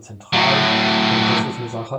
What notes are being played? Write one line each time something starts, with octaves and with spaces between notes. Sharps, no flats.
A2 F#3